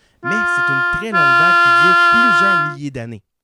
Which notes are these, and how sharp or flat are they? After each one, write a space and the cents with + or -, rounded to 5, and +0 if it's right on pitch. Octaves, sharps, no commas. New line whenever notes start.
F4 +5
F4 -15